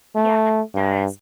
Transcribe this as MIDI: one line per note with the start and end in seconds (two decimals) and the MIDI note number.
0.16 0.61 57
0.74 1.06 43